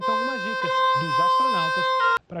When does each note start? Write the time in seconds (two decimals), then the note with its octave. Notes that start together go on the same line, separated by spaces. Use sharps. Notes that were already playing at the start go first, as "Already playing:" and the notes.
Already playing: C5
0.62 C5
2.00 A#4